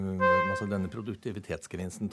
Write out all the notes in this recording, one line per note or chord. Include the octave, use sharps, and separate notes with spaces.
C5